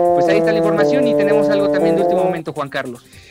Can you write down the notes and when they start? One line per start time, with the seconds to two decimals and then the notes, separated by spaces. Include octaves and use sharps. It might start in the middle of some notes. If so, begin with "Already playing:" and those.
Already playing: F3
0.26 E3
0.78 D3
1.29 D3
1.81 E3
1.98 F3
2.15 F#3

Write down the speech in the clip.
Pues ahí está la información y tenemos algo también de último momento, Juan Carlos.